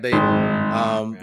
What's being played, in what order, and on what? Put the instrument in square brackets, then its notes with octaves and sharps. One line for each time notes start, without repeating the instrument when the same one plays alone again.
[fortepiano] G#1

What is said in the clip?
They, mm, um, Yeah.